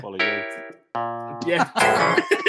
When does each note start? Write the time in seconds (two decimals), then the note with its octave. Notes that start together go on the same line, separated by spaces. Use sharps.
0.19 E4 G4 A#4 C#5
0.95 A#2
1.80 B1 F#2 A2 G#3 E4 C5
1.99 A#1 C#3 E3 F3 C#4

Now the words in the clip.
Follow you. yeah.